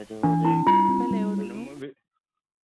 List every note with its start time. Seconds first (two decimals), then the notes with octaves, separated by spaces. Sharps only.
0.23 E3 D4
0.45 C4 E4
0.67 G3 F4
0.89 C4
1.11 G3